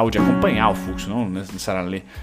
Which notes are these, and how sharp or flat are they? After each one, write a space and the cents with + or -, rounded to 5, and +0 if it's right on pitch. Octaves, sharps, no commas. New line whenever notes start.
F#3 +0 C#4 +0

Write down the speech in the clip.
ou de acompanhar o fluxo, não necessariamente